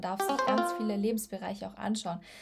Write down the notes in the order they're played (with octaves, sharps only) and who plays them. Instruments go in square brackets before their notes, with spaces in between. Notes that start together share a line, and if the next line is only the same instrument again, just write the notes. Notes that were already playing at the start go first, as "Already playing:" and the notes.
[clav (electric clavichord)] G4
C#4
C5
C4
F4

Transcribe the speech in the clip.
darf sich ganz viele Lebensbereiche auch anschauen.